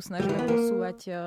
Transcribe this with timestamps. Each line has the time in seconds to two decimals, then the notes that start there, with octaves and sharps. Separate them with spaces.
0.20 G3
0.29 E3
0.39 B3
0.48 A#3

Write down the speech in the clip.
snažíme posúvať e,